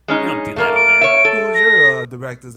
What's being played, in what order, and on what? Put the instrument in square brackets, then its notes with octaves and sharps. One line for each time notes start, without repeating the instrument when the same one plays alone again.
[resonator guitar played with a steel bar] G#3 C#4 D#4
A3 A#3 A#4
[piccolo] D7
[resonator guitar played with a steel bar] C#5 E5
A4
[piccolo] A#6